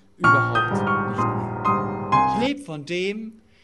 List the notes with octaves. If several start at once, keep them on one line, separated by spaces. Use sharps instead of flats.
A#1 C#6 F6
D#6 G6
G#2 G3
C#6 F6
A#1 C6 D#6
G#2 G3 C6 D#6
C2 G#5 C6